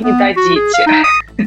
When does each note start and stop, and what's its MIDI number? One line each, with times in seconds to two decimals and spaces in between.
0.04 0.26 59
0.37 0.52 66
0.56 0.71 68
0.74 0.85 77
0.87 1.01 63
1.04 1.18 87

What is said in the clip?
не дадите.